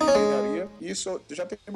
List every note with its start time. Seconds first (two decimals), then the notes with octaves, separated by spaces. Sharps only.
0.01 D#4
0.08 C#4
0.15 G#3